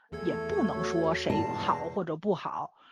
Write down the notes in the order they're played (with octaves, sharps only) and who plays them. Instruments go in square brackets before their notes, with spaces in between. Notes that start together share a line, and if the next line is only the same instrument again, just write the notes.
[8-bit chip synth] E2 A4 G#6 [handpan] E3 G#4 [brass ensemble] A3
[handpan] F#4 C#5
[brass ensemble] E2 [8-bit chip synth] B2 A#6 C7 [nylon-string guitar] A5